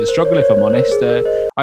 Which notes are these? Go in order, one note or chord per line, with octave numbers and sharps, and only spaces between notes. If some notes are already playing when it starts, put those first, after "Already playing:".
Already playing: A#4
C5
C#5
C5
C#5
C5
C5
A#4
G#4
A#4
C5 D#5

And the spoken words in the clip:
a struggle, if I'm honest. Uh, I